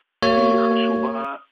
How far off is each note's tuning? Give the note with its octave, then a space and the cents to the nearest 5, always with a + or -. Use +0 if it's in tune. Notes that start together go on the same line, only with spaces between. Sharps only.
A#3 -30 F#4 +45 C#5 +0